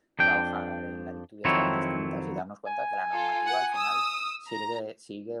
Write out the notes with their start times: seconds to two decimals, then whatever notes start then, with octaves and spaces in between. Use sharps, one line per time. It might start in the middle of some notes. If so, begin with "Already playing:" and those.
0.19 F2 D4 G5
1.45 F2 D#3 F#3 C4 E4 C#5
2.67 G#5
3.11 F4 A4
3.47 F#5
3.76 D#6 E6
4.50 A#5